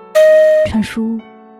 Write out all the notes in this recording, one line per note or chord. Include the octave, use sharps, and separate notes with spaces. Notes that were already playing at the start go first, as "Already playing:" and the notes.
D#5